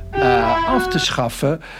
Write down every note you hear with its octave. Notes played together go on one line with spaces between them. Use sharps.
G4
E4
F#4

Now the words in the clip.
uh, af te schaffen,